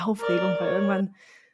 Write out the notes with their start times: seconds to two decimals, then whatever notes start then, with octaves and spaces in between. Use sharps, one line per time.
0.19 A#4 D5
0.59 C#5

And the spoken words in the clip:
Aufregung, weil irgendwann